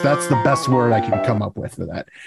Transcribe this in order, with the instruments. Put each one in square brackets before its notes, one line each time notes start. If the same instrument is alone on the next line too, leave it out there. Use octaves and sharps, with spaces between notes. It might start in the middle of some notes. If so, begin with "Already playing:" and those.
Already playing: [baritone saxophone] F3
[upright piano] D6
A#5
[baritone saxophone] E3 [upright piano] C#6
[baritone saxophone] C#3
[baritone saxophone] D3 [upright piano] A#5
[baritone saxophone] A#2 [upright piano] G5
[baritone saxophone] G2 [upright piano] E5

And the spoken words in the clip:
That's the best word I can come up with for that.